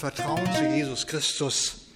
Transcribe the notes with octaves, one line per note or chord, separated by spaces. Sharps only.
F4
E4
F4
F#3
D#4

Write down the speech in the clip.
Vertrauen zu Jesus Christus